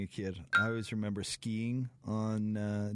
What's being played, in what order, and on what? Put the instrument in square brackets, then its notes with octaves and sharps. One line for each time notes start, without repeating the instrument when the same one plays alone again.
[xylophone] F6 G6